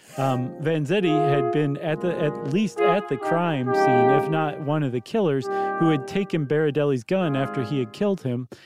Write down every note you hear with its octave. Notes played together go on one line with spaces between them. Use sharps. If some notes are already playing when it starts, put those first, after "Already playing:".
D#2 C#3 F3 D#5 G5
F4 G#4
C2 A#2 G#3
F4 G#4
D#4 G4
F2 C#3 G#3 D#4 G4
C2 A#2 G3 D#4 G4
G#1 G#2 G3 F4 G#4